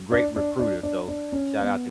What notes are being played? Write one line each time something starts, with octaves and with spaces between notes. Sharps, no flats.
D4
D4
D4
D4
D4
C#4
B3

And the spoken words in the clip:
great recruiter. So shout out to